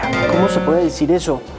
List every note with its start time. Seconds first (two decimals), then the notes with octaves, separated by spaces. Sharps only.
0.03 C4
0.13 F3
0.23 D4
0.32 F#3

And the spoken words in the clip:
¿cómo se puede decir eso?